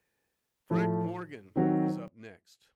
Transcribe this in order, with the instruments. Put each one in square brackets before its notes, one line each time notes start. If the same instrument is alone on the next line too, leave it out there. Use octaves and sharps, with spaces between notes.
[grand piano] A2 F3 A3
D#3 F#3 C4 F#4